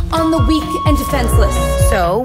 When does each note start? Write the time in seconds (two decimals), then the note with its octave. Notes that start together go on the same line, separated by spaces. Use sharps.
0.20 C#6
1.13 B1
1.48 C#5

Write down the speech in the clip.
on the weak and defenseless. So